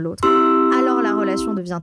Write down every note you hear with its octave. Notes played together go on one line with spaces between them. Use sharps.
C4 E4 G4 C6 E6